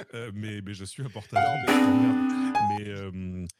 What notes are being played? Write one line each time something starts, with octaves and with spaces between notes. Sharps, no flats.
F5 F#5
B3 C4 D4 G#4
G#5